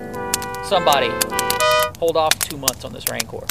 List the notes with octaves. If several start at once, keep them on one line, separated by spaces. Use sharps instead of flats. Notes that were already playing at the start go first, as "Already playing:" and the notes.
Already playing: A2 G3 B3
G4 B4
A2 F#3 B3 A4 C5
G4 B4
B4 D#5